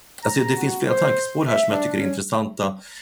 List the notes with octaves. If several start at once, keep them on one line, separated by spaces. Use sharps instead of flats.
A#5
F#4
C5
E5
D4
C#4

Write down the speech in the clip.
Alltså det finns flera tankespår här som jag tycker är intressanta